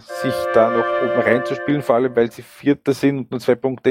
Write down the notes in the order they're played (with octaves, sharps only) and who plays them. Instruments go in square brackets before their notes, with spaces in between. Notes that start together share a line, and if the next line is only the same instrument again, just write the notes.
[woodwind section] F4 C5 D5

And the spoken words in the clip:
sich da noch oben reinzuspielen, vor allem weil sie Vierter sind und nur zwei Punkte